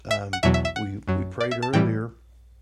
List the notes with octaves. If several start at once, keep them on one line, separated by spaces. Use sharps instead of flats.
E5
F#5
E2 B2 F#3 E5
E5
E5
F#5
F#2 F#3
D5
E5
A5
A2 E3 G3 G5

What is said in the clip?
Um, we we prayed earlier,